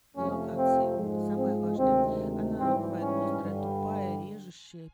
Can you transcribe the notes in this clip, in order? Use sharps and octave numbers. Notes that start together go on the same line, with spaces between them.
F2 C3 F3 A3 C#4
C4
G#2 F3 G#3
C4
D2 C3 D#3 G#3 C4
G#2 E3 G3 C4
C#4
G2 D3 G3